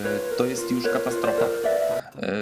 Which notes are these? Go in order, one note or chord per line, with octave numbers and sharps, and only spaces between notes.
F4 B4 C#5
A#4
F4
A#4 B4 C#5
F4
C5 D5
A#4
B4 D5 E5